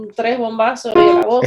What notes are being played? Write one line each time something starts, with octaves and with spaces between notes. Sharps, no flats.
F4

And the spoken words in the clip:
tres bombazos y a la bosta.